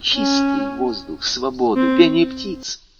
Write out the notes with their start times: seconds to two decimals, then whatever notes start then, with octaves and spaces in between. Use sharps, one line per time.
0.15 C#4
1.76 C4